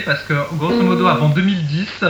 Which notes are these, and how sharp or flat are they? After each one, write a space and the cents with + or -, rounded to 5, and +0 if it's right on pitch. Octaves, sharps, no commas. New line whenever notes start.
A#3 +25 F#4 +0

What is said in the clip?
parce que grosso modo, avant 2010,